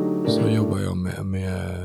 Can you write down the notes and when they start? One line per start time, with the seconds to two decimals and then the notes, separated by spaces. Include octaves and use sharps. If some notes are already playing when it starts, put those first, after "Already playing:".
Already playing: D3 F#3 A3 D#4 G4
0.25 A2 A3 D4 G4 A#4